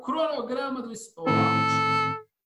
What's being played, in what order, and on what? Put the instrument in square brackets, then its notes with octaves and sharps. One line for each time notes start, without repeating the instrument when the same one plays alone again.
[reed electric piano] A2 D#3 C4 [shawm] A4